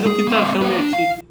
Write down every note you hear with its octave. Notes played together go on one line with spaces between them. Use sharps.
G#4
A#3 C4
A#3 B4
D4
F5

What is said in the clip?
do que tá realmente que